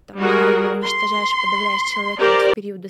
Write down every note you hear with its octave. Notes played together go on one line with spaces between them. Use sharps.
G3 F#4 G#4 A#4
C6
G4 A#4 C5 D5